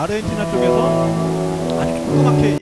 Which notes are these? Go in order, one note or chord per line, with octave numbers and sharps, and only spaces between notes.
E3
B2
A2
F#2
E2
F#2 D3